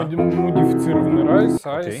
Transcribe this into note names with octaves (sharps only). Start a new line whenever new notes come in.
F2 F4
F#4
C3 E3 F#4
F2 D#4
E4
C3 E3 F4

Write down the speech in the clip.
моди- модифицированный RISE, Окей.